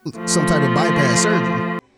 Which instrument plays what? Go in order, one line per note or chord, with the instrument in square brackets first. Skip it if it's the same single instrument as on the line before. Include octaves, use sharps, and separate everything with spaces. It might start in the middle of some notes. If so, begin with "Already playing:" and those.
[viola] F3 A3